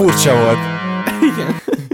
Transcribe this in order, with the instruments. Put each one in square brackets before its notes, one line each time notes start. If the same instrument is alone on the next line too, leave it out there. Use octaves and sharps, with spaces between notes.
[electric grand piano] G#2 [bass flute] D#3
[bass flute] E3
F#3
G#3
E3